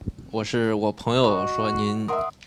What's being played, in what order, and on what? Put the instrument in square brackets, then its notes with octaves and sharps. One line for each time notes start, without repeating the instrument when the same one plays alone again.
[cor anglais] F#4 [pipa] D#5
[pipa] A#4 E5 [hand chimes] F#5 C6 D#6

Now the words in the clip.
我是我朋友说您